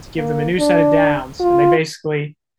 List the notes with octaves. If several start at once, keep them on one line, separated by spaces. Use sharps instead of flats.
A#3
D4
F4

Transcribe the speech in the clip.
to give them a new set of downs, and they basically